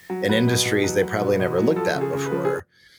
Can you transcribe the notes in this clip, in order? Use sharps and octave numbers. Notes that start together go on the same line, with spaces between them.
F#3
F#3 B4
B2
B2
F#3
F#3
B2
B2
F#3
F3 A4
C#3
G#4
C#3
B4
F3
G#4